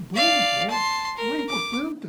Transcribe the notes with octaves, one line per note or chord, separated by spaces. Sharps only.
D5 F5
A5 C6
A#4
D6